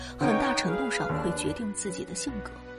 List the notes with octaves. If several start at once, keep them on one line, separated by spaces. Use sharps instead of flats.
D3 B3 C#4 D#4 C#5 G5
G#4 F5
D#2 D4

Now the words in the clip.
很大程度上会决定自己的性格，